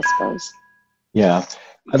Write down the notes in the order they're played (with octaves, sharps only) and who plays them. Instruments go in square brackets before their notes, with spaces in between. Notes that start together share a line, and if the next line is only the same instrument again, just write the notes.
[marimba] B5 G#6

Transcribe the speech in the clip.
suppose. Yeah. I'd